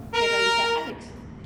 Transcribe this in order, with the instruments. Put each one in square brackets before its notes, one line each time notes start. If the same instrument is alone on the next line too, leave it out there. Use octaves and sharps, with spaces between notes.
[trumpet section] A#4